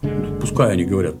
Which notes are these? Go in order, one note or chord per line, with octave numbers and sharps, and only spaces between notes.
F#1 D3 G#3
C3 B3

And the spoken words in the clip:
Ну, пускай они говорят